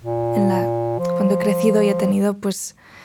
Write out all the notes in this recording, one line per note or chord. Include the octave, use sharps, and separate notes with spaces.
A#2
F3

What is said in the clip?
en la, cuando he crecido y he tenido, pues,